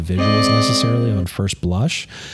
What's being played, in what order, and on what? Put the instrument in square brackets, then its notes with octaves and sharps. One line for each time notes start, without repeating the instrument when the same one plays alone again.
[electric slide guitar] G#3 C4 [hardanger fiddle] D5 D#5